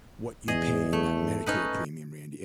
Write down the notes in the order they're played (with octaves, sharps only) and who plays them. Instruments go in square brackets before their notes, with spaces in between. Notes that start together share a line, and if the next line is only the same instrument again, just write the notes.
[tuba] E2 [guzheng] G#4 D#5
[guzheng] A3
C#4 D#4 B4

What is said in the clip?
what you pay in that Medicare premium, Randy.